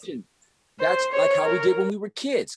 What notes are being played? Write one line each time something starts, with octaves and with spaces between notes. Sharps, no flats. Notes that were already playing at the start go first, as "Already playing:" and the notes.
C5
C#5
A#4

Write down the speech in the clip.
Conditions. That's like how we did when we were kids.